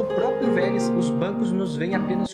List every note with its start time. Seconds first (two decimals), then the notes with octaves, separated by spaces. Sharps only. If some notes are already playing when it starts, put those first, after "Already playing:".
Already playing: F2 D#3 G#3 C5
0.10 G#4
0.18 A#4
0.43 C3 D#3 A#3 G#4
0.62 G4
0.81 F4
0.98 D#4
1.17 C3 D#3 A#3
1.92 F2 D#3 G3 A#3 D#4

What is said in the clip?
o próprio Vélez, os bancos nos veem apenas